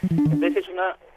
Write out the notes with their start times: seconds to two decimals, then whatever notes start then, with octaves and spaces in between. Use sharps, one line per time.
0.03 F#3
0.11 E3
0.18 D4
0.25 D#3
0.33 D4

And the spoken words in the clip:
Entonces es una,